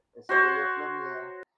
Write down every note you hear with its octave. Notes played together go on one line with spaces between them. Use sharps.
F#4 C5 C#5